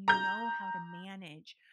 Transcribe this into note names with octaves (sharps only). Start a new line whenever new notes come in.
A#5 G6